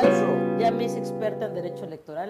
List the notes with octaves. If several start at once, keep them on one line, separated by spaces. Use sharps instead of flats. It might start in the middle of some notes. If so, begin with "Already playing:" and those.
C#3 G3 B3 F4 F#4 C#5